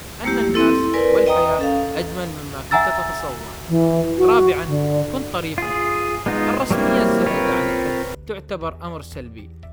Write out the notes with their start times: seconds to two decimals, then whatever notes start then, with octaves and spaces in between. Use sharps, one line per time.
0.23 G3 A3 A#3 E4 G4
0.54 C4 E4 A4
0.94 A#4 B4 D5 G#5
1.27 D#5 G5 A#5 D#6
1.59 C#4 A4 F5
2.71 E5 F#5 G#5 A#5 E6 A6
3.68 E3
4.18 F#4
4.67 D3
5.58 F4 G#4
6.26 G#3 B3 D#4 F4
6.71 F#3 G3 A#3 C4 E4
7.26 C4 F4 A#4 B4 C#5